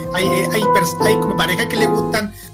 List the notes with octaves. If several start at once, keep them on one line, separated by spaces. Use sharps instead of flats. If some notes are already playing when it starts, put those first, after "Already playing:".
Already playing: E3 B3 C5 C6
E3 B3 F4 C5 C6
B4 B5
E3 B3 F4 A4 A5
E3 B3 F4 G#4 G#5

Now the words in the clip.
Hay, hay, hay como parejas que le gustan